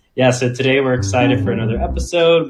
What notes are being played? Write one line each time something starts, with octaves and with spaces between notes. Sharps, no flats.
G2
C#4
G#2
G3
A#2
C2
C2